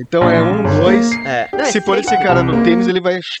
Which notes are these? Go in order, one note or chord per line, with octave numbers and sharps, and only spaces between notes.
A#1
C#3
G1
A#3
C7
G4
F#5
C2
A#3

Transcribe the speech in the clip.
Então é um, dois. é, Não, é Se for esse cara no tênis, ele vai